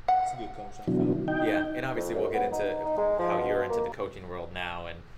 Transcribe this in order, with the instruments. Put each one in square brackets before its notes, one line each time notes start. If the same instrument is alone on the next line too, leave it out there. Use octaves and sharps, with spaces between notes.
[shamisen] F#5
[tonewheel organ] B2 D3 E3 F#3
D#4 G5
[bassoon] F2
F#2
B3
D#4
D#4
G#3
F3
B2
A#3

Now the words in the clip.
it's a good coach. I felt. Yeah, and obviously we'll get into how you're into the coaching world now and,